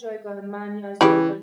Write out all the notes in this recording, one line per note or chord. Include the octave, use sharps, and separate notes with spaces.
C#3 E3 G4 B5